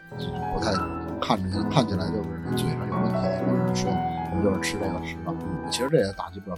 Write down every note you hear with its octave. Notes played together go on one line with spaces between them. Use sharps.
E1
F#5
G#5
E2 E3 B3
E6
G#1
G#2 E3 G#3 B3
E2
B2 G#3
B1 C#6
E5
C#5
B2 F#3 B3
E2 F#5
G#5
E3 G#3 B3
E2 G#5
E3 B3
G#5
B5